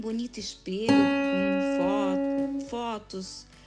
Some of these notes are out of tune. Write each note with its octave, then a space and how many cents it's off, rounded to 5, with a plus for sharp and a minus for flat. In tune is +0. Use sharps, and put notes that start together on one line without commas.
C#4 +0